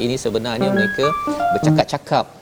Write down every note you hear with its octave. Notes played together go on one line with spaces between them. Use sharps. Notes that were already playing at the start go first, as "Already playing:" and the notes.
G3
G#6
D6
D4
F5
D#3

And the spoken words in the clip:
ini sebenarnya mereka bercakap-cakap